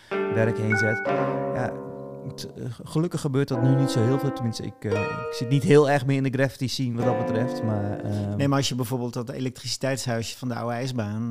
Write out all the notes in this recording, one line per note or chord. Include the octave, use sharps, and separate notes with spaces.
G3 A3 D4
G5 F#6 C#7
C#2 D3 G3 C#5 F5
C#2 C3
C4 C#4 E4 B4
A#4 D#5
D3 F3 B3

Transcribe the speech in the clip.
werk heen zet. Ja, uh, gelukkig gebeurt dat nu niet zo heel veel. Tenminste, ik, ik zit niet heel erg meer in de graffiti scene wat dat betreft. Maar, ehm, nee, maar als je bijvoorbeeld dat elektriciteitshuisje van de oude ijsbaan...